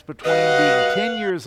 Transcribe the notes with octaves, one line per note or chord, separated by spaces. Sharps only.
G3 F#4 B4 D#5 F5 F#5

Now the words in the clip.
between being 10 years